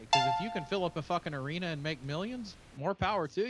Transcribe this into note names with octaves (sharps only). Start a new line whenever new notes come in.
F5 A5